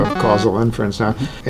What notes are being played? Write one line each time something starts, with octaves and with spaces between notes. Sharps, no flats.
G#3
D4
F#3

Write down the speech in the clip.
of causal inference now mm-hmm.